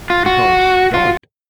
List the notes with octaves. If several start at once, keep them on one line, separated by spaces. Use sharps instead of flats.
F4
F#4
F4